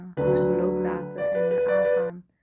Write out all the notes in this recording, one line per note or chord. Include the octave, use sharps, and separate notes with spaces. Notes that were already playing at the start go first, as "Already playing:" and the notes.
D2 D3 F#3 B4
D5
B4
B4
D5
B4